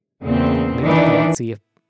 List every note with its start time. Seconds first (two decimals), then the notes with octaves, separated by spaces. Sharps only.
0.24 E2 A#2 C#3 C4
0.84 D#3 E3 D4 D#4 D5